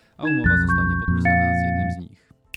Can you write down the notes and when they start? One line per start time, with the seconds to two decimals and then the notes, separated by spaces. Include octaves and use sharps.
0.23 D#4 G#6 E7
0.44 B1 F2 F#6 A6
0.69 C#6 G6
1.08 F2 A#2
1.25 F5 A6 C#7